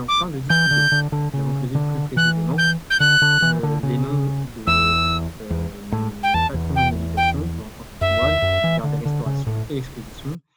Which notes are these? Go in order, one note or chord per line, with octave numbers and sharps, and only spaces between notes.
D6
E3 G6
D3
D3
D3
C#3
D3
E3 F#6
G6
G6
D3 F#6
D3
E3
D3
C#3
E2 E6
E2
A2
G5
E2 A5
E2
G5
G5
F#2 E5
E2
F#2
E3
D3
D3
C#3
A2